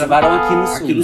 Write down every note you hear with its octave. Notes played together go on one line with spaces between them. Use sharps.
B3 G#4 A4 F5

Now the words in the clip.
gravaram aqui no Sul. Aqui no né?